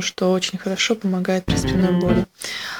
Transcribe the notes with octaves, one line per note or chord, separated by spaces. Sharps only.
A1 F2 D3
G#1 C3
F3 G3
G#1 C#2 A#2 A3